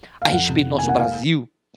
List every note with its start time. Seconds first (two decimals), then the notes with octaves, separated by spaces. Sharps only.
0.22 F5
0.32 F2 F#5
0.49 C3
0.66 D#3
0.79 A#3 G#5
0.89 F#5
0.99 F5